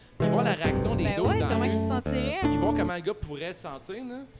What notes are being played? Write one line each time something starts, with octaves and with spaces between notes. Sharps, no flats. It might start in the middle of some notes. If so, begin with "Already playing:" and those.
C3 E3 G#3
F1 B1 G2 C3
F2 A2
F#2 A3
D2
D1 A2 D4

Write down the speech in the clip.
Puis voir la réaction des Ben ouais, dans la comment rue. il se sentirait? Puis voir comment le gars pourrait se sentir, là.